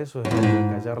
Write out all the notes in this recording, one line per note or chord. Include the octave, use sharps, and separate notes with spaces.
F#2
E2
A2
G#2